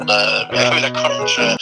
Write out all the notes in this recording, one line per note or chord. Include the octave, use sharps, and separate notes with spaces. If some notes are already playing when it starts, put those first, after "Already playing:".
Already playing: D#3 B3
F#5
B2 B3
D#5
C#5
G#4
B4
D#3 G#3 B3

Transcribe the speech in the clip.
Det vil jeg kanskje